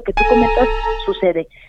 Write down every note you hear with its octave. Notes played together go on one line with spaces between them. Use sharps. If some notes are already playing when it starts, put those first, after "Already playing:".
A4 G#5 A#5 D#7